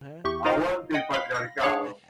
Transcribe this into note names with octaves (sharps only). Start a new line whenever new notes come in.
E2 G4 C#6
D#4 F4 A#4 C5 D#5 F5
D#5 F#5 G5
F5 B5 C6 B6
A#6
D4 G#4 C#5 F5 B5